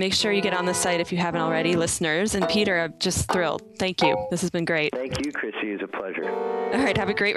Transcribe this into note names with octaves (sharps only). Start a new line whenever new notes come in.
F3 F4 G#4 B4
A3 C4
D#3 E3 B3 E5
G3 A3 G#4
C5 F#5 G#5 A#5
G3 A#3 B3 F#4 A4 A#4